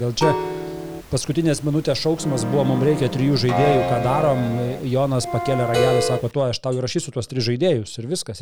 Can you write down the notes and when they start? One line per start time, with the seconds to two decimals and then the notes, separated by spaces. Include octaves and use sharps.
0.21 D3 E3 F#4 G#4 A#5
2.17 D#3 F3 G3
3.49 C2 F2
5.21 F4 F#4 F5
5.74 D3 B4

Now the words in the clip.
Gal čia paskutinės minutės šauksmas buvo, mums reikia trijų žaidėjų, ką darom, Jonas pakėlė ragelį, sako, tuo aš tau įrašysiu tuos tris žaidėjus ir viskas.